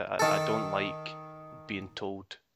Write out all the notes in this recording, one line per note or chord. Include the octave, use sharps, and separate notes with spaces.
D#3 A4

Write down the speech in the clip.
I, I don't like being told